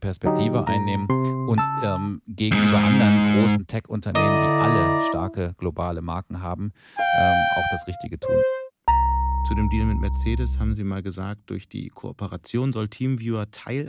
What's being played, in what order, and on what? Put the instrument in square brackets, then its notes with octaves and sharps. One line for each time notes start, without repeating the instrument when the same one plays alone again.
[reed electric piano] D3 F#3 D#4 G4
A2 A#5
C3 C6
C#3 A5 E6
[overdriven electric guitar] F2 G#2
[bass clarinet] D3 [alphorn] E4 [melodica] D5 A#5 [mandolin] D#5
[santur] F5 [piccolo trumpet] G5
[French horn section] C5
[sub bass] C2 [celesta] A#5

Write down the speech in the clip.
Perspektive einnehmen und ähm, gegenüber anderen großen Tech-Unternehmen, die alle starke globale Marken haben, ähm, auch das Richtige tun. Zu dem Deal mit Mercedes haben Sie mal gesagt, durch die Kooperation soll Teamviewer Teil